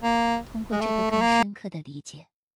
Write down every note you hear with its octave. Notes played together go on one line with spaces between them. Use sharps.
A#3
G#3
A3
A3
A#3